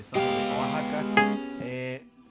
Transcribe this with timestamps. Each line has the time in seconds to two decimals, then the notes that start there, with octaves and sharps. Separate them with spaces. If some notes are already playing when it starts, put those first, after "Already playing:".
0.15 G#3 B3 G4 F5
1.17 C#4 G#4